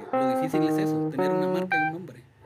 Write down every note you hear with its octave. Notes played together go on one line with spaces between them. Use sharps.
C4
D#3
F#3
G5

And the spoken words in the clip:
lo difícil es eso, tener una marca y un nombre